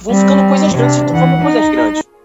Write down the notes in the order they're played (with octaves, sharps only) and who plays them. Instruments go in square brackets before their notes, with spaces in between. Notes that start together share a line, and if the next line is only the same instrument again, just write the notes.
[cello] G3 C4
C3 D4
E3 F#5
D#4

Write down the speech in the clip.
vão ficando coisas grandes, se transformam coisas grandes.